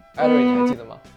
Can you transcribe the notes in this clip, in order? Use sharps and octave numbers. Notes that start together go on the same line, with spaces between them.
B3